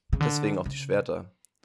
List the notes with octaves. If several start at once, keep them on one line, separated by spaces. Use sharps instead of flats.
C#3
D3
C#3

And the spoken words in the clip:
Deswegen auch die Schwerter.